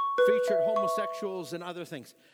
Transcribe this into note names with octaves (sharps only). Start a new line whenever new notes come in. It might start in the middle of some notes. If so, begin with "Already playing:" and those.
Already playing: C#6
B4
E5
C#6